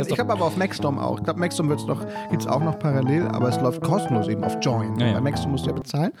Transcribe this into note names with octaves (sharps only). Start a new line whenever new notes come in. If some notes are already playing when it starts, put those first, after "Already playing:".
Already playing: E3
G#2
A5
G#2
G#2
G#2
C#4
A2 A#5
G#3
A5
A2
G#3 G5
A2
G5
A2
F5
E3 F#5
E3
F#5
G5
E3 F#5
A3 F#5
A2
A2
E2 G5
C3